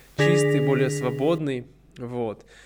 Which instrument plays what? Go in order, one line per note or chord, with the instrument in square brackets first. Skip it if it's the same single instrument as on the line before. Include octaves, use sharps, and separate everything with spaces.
[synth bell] D3 D4 G#4 A#6 B6 F7